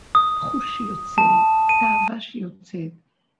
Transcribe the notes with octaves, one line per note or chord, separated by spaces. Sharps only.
D#6
A5
D#7